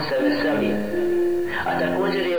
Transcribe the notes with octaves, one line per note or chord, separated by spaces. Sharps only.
D4
G#2
F4
F2